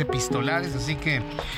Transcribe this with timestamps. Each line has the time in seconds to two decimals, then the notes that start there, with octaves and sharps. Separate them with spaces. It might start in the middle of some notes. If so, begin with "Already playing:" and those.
Already playing: B3
0.09 F#4
0.30 C#3 G#4
0.72 D4
1.15 D4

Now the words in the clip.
epistolares, así que,